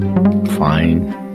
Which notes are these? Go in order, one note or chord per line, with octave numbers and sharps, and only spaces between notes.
F#3
G#3